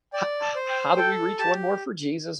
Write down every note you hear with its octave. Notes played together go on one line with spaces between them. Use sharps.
D5 G5
A5
C5
G5
A4 G5
G4 A5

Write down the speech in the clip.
h- how do we reach one more for Jesus?